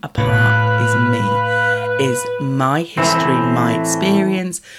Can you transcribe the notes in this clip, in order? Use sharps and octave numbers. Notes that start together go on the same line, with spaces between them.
A2 B4 F5 B5 F#6
A2 E3 C4